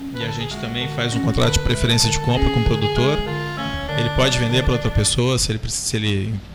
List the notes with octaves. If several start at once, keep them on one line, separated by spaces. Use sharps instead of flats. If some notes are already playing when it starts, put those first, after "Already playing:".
Already playing: C#4
B4
D3
A4
G#4
G#3 F#4
D3
C#4
D3 B4
G#3
A4
D3
C#4 G#4
D3
G#4
G#3
D3 F4
A3 C#4
D3 D4
F#3
D3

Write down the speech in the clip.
e a gente também faz um contrato de preferência de compra com o produtor. Ele pode vender para outra pessoa se ele, se ele